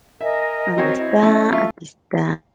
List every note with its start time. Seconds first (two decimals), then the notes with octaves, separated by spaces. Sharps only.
0.21 A#4 D#5 E5 G#5
0.77 F#3 C4 C#5
0.98 E4 D#5
1.23 A3 C#4
1.52 A3 F4 E5 C#6